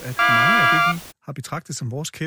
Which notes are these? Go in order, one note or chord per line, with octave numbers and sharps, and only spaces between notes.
E4 F5 D6